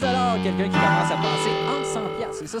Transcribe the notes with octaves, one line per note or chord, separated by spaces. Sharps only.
F#2 F#3
D#2 G3 D4
G4 A4